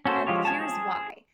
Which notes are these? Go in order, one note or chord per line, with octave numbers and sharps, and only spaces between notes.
C#4 F#4 A4 C5
F3 G#3 F4 G4 C#5
G#5 A5
G#4